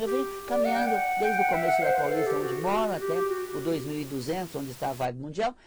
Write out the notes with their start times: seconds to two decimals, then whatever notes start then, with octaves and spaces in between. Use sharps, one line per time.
0.06 G4
0.50 D5
0.65 F#5
0.76 G5
0.87 F#5
1.24 G5
1.39 F#5
1.53 E5
1.68 F#5
1.83 C5
1.97 B4
2.11 A4
2.26 G4
2.41 F#4
3.00 G4
3.14 G4
3.29 F#4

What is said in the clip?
Eu venho caminhando desde o começo da Paulista, onde moro, até o 2200, onde está a Vibe Mundial.